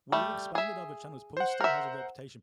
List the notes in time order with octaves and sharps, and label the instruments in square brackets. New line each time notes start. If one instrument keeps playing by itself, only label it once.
[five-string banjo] G3 A3
G#4 E5
[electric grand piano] C5 F#5
[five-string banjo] A#4 E5